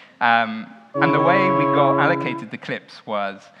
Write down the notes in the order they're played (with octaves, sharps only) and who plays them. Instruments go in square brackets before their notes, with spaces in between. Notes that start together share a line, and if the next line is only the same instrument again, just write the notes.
[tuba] C#3 [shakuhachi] E4 [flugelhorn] C#5